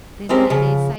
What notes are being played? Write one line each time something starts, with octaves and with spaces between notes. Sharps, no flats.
G#3 A3 C4 C#4 G4 A#4
C#3 F3